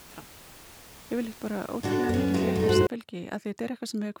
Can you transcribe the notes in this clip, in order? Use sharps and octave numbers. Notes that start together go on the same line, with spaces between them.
D3 D4 F#4
F#2 B3 C#4
G#3 A3 F#4
A3 D#4
G2 F#4 C5 F#6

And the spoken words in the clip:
fram? Ég vil eitthvað bara ótrúlega mikill léttir sem fylgi að þetta er eitthvað sem hefur